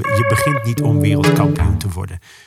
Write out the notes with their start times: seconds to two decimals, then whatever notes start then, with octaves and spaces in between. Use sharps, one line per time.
0.04 C#5
0.77 D3
1.24 E3 G#4
1.59 D#2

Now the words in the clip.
Je begint niet om wereldkampioen te worden.